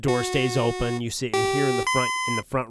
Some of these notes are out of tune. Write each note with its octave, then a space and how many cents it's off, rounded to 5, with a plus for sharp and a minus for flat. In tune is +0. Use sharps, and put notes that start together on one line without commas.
F#4 -20
G4 -15
C6 -40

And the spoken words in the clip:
door stays open. You sit in here in the front in the front